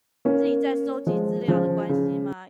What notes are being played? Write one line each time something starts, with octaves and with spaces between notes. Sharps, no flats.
A#3 C#4
F3 G#3
C#3 F3
C#3